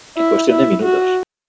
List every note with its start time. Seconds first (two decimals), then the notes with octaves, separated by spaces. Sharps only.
0.17 E4
0.50 E4
0.83 F#4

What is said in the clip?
en cuestión de minutos,